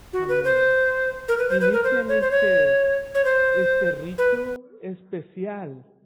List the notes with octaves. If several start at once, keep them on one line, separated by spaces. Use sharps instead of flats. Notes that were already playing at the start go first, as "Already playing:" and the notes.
F#4
B4
C5
A#4
B4
C5
B4
A#4
C5
C#5
C5
C#5
C#5
C5
B4